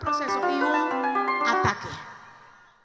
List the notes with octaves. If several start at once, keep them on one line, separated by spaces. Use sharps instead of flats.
D4
G3
F4
B4
A5
C4
G#5
G4
C6
D4
F#4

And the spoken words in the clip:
proceso y un ataque.